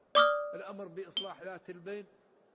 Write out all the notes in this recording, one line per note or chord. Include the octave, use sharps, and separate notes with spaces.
D5 D6 D#6 F6
G7